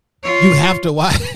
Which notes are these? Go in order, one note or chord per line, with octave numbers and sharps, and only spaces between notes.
F4 C#5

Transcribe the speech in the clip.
you have to watch.